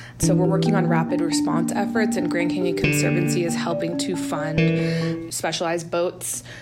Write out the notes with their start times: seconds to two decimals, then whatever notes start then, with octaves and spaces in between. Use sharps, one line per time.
0.23 E3 D4
0.44 G4
0.66 A#3
0.88 A#3
1.09 D4
1.32 D4
1.53 A#3
1.75 A#3
1.96 A#3
2.18 D4
2.40 D4
2.61 G4
2.84 D3 D4
3.06 A#3
3.26 A#3
3.48 A#3
3.71 D5
3.93 C#4
4.14 C#4
4.36 D5
4.57 E3 A#4
4.79 E4
5.01 E4